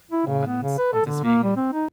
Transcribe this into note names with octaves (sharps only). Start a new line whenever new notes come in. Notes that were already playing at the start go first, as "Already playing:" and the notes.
E4
C#3
B3
C#3
B4
A4
D3
A#3
G3
C4
D#4